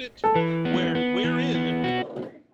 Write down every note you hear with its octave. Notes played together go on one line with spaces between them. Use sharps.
A4
E3 B4
B3
B3
E3
B3
F#4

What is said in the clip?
it, where wherein